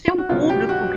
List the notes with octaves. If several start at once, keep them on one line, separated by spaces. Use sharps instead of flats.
F#4
C#2 B2 F#3 F4
G4
F#4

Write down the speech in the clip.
têm um público que